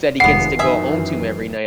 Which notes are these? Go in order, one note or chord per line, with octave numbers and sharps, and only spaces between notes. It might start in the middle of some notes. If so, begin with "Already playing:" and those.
F1 D#2 E3 G#3 B3 F#5 C7
F#2 D#3 E3 G#4 E5